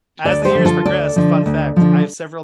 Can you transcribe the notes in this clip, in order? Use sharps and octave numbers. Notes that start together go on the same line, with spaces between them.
D2 A4 D5
G4 C5
D3 F3
F4 A4
D2 A4 D5
D3 F3
D2
D3 F3